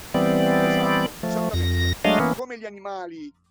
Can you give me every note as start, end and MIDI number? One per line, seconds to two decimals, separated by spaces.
0.14 1.06 52
0.14 1.06 55
0.14 1.06 59
0.14 1.06 60
0.14 1.06 74
1.23 1.49 53
1.23 1.49 57
1.53 1.93 41
1.53 1.93 94
2.05 2.19 54
2.05 2.19 56
2.05 2.19 57
2.05 2.19 62
2.05 2.19 75
2.05 2.19 77
2.20 2.33 52
2.20 2.33 58
2.20 2.33 59
2.20 2.33 61